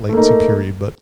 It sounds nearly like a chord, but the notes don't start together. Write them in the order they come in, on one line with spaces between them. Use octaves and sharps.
A3 A#3 D#4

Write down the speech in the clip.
latency period, but